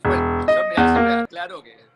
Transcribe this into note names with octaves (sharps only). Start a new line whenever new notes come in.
E1
D#5
E2
A#3